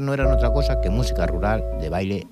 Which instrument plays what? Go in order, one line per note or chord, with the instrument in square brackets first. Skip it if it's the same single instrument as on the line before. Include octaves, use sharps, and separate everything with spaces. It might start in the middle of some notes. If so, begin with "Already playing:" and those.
[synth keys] A1 F#4 C#5 E5